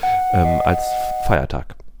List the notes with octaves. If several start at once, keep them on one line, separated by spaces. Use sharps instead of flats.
F#5
D#5
F#5